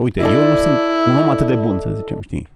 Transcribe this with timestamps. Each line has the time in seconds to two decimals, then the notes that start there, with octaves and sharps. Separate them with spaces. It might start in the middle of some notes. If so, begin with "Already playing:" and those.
0.20 E4 A4 D5 D#5